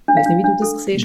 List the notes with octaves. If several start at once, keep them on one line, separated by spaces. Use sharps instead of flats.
D4
F5
D4
D4
A4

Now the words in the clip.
Ich weiß nicht, wie du das siehst.